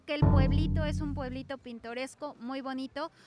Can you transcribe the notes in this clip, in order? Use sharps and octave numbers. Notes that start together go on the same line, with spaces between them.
F1 B1 F#2 D3